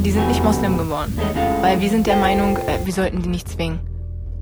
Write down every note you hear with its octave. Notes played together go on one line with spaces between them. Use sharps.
C3 F#3 A3 B3 G4 G#5
G2 G#3 A3 A4 C#5 D#5
A2 C#3 G#3 F4 A4 F5
F3
F4 A4 C5 G5